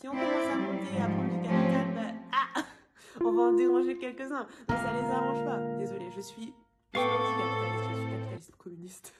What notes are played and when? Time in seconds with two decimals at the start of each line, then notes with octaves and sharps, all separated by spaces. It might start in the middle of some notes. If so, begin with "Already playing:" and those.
0.13 C4 E4 D5
0.55 F#3 G3
0.90 G#2 F3 G3
1.49 F3 A3 C4 C#4 G4
3.21 F4
4.69 A#2 D3 G#3 A#4 F5
6.95 A2 B3 C4 A4 F5 G5 C#6 D6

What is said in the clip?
Si on commence à monter et à prendre du capital, ben, ah! On va en déranger quelques-uns. Donc ça les arrange pas. Désolée, je suis je suis pas anticapitaliste, je suis capitaliste communiste.